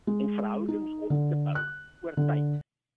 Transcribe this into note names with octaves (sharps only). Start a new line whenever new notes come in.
G#3
D#4
D3
F#6
D3